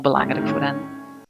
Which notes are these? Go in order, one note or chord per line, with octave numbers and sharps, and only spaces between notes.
G3
A2
D#3
A2
C#4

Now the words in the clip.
belangrijk voor hen.